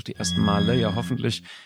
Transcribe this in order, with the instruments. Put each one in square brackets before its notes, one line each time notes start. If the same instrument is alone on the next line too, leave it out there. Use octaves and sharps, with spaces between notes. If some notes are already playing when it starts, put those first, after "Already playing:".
[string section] F2 G#6